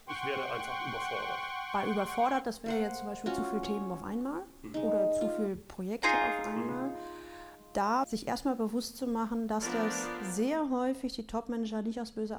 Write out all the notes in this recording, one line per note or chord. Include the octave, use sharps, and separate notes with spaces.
F#5 G5 C6 C#6
A#3 C5 F#5
C#4 F4 F#4
C#5
G#3 D#4
F4
D#4 F4 G#4 A#5
F3 B3 D4 A#4 D5